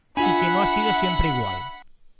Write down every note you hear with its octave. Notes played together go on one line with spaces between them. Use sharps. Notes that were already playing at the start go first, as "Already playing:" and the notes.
D4 F4 E5 F#5 G#5 B5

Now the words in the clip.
y que no ha sido siempre igual.